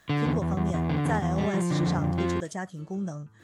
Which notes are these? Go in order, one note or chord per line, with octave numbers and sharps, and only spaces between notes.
D3
E2
E2
E2
E2
D3
E2
E2
G3
F3
D3
F2
F2
F3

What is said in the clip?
苹果方面在 iOS 十上推出的家庭功能